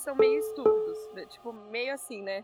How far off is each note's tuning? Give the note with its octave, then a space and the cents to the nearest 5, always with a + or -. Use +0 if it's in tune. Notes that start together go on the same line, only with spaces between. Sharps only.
A4 -20
A4 -35